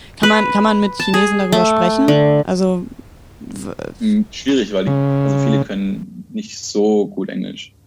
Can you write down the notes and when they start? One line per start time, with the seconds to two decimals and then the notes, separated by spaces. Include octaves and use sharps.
0.23 B4
1.00 A5
1.14 G#4
1.52 A3
2.08 D3
4.87 C#3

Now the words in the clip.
Kann man, kann man mit Chinesen darüber sprechen? Also hm, schwierig, weil die, also viele können nicht so gut Englisch.